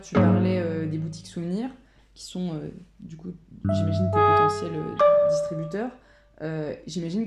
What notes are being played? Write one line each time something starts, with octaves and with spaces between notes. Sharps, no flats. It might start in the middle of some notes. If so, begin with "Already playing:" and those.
G#2 F#3 A#3 G#4
G2 E5
G#4
D5 D6